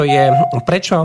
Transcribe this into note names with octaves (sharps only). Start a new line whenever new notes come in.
F#5
F5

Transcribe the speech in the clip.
je, prečo